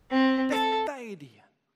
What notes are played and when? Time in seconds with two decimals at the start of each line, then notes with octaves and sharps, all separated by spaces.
0.11 C4
0.51 A4